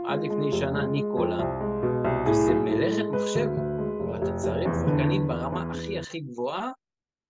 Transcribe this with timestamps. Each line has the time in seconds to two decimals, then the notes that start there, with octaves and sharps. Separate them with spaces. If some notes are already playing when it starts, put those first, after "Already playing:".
Already playing: F4
0.09 G#3
0.30 G#3
0.52 F1
0.74 G#3
0.96 G#3
1.17 F2
1.39 C2
1.60 G#3
1.83 B2
2.05 C2
2.26 A2 G#4
2.47 B1
2.69 A2 A4
2.91 G#3
3.13 G#3 B4
3.35 D2
3.57 D2
3.78 G#3
4.00 F1
4.22 F1
4.44 F1
4.65 E2
4.87 D3 B4
5.09 E2
5.31 E2
5.52 E2
5.74 E2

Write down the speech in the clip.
עד לפני שנה ניקולה, וזה מלאכת מחשבת. ברור. אתה צריך שחקנים ברמה הכי הכי גבוהה,